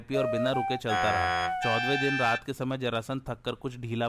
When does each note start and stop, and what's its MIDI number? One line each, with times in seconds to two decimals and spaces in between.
0.14 0.48 75
0.53 0.75 79
0.89 1.45 41
0.89 1.99 78
0.89 1.45 92
1.61 2.36 79
1.61 2.36 81